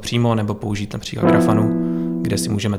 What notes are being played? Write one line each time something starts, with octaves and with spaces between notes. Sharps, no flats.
F3 B3 E4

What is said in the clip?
přímo, nebo použít například Grafanu, kde si můžeme